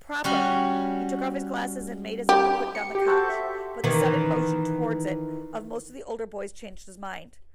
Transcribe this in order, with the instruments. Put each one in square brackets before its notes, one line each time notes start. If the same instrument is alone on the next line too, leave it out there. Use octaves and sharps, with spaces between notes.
[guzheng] G3 C#4 F#4
[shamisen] G4
[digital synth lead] C#7
G4
[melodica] F#4 A4 C5
E5
[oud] D#3 E3